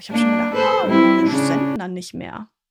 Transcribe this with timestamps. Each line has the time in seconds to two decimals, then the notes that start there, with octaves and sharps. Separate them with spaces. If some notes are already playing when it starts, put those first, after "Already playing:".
0.11 A#3 D4
0.53 A4 B4 C5
0.86 G3 C4 E4
1.27 C#3 C#4 D4